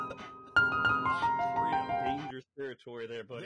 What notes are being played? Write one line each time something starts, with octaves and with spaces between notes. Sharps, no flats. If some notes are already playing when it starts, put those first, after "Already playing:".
Already playing: D#6
F6
D#6
F6
D#6
C6
A#5
F5
A#5
G5
F5
G5